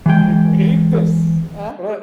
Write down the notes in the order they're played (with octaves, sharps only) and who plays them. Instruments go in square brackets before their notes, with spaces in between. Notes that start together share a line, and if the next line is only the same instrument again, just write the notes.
[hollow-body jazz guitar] E3 F#3 G#3 G5